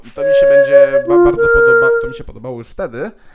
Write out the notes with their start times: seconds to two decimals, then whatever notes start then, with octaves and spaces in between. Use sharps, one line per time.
0.18 C#5
1.07 F4
1.37 A#4